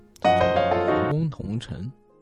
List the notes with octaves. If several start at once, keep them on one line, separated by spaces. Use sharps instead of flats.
F#2 F3 D#5 F#5
C5 D#5
C#5 F5
F4 A4
F3 D#4 F#4